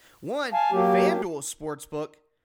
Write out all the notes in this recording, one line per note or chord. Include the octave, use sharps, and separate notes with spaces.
F5 G#5 A5
F#3 A#3 G4